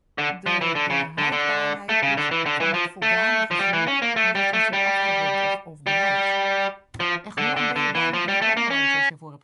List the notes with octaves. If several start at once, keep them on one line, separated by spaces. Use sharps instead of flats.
D3
F3
E3
D3
C#3
D3
D3
A3
C#3
D3
E3
D3
E3
F3
A3
F3
G3
E3
C#4
A#3
A3
G3
A3
G3
G3
F3
D3
D3
D3
E3
F3
G3
A3
A#3
C#4